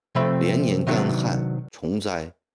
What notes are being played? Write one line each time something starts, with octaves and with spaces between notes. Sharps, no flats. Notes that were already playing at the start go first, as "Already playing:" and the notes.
C3 F3 A3 C4 B5
C3 D#3 F#3 B3 D4